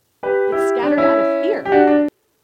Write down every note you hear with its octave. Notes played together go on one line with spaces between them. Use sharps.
G4 B4
E4 G4
D4
C#4 E4
G4
D4 F#4
D4